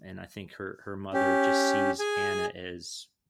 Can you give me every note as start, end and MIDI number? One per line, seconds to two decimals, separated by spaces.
1.14 1.91 61
1.14 1.91 67
1.99 2.45 68
1.99 2.45 80